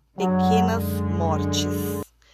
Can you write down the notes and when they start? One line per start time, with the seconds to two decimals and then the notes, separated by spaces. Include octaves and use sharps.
0.18 F#2 D3 F#3 G#3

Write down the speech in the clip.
Pequenas Mortes.